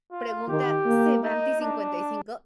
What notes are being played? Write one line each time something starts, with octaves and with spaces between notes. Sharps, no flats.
F4
D#3 G4
A#3
D#4
D4